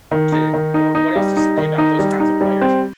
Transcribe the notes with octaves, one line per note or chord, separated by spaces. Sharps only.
D#3
D#4
D#3
D#4
D#4
G3
D#4
D#3
D#4
G3
D#4
G3
C4